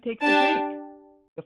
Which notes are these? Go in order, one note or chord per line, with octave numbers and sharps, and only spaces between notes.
D4 G4 A5